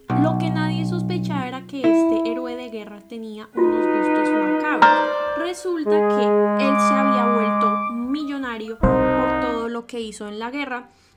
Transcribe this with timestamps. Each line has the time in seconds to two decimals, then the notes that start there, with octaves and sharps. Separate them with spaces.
0.10 B1
1.84 E4
3.57 D#4 F4 F#4 B4
4.82 C5 D5 A#5 F6
5.85 G#3 G#4
6.64 D6
8.83 C2 C4 D#4 C5